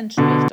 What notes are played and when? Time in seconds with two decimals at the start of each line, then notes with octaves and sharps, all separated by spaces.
0.17 B2 D3